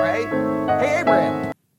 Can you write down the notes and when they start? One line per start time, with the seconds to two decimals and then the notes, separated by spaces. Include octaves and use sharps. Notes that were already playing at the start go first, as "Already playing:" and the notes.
Already playing: G#2 C#5 E5
0.31 D#3 A3 C4
0.68 G#2 D#5 F#5
1.06 D#3 A3 C4 E5 G#5